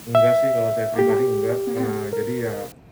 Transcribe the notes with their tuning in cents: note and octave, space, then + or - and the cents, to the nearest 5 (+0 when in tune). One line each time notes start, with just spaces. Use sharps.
E5 +5
G4 +0
A#4 -10